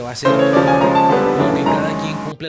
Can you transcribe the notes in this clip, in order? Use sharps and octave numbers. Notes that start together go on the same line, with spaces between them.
C#3 E3 A3 C5
C#5
D#2 C#3 F3 D5
G#5
C#3 F3 G#3 A#5
A5
F2 D3 G3 B3 D4
F#2 C#3 E3 A3 D4
F#2 D#3 G#3 A#5